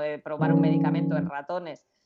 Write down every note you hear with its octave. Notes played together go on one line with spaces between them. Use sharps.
D#3 F3 C#4